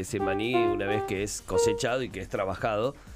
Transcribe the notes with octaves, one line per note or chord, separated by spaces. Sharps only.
G4
F4
G4
A#4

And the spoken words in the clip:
ese maní una vez que es cosechado y que es trabajado